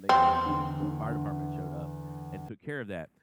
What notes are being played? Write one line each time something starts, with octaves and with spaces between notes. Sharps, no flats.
E2 C4
D3
D3